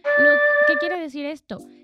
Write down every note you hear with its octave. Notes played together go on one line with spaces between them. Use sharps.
D5